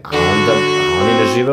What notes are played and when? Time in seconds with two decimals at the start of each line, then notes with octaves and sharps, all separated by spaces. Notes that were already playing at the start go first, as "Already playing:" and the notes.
0.12 D3 F#4
0.98 C4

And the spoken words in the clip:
a onda, a oni ne žive